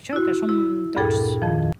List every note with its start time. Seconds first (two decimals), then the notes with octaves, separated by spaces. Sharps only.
0.13 E4 F#4
0.49 E4
0.96 D2 G2 A#2 G#4 A4 G5
1.42 F2 D#3 F3